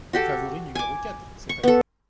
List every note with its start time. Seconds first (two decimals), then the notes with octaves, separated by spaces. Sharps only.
0.13 F#4 G4 A4
0.75 G#5 D6
1.49 C#6
1.63 B3 A4